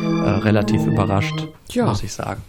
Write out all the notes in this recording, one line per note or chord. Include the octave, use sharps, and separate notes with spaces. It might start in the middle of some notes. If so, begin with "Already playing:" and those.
Already playing: E3 G#3 D6
A2
D#3 A5
A5
A#5
D#3
C6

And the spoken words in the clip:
äh, relativ überrascht, ja, muss ich sagen.